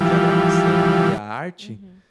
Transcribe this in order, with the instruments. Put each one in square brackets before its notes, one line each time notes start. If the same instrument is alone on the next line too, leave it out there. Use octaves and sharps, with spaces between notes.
[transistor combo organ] E3 F3 G3